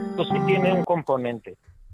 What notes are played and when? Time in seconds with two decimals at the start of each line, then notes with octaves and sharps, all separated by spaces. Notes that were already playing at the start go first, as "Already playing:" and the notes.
Already playing: G3 A3 G4 A#4
0.30 D3 F3 G3 C4 G4
0.62 A#3 A#4